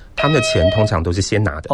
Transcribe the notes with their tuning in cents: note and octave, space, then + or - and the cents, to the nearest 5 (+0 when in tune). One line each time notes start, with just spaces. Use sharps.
D#5 +40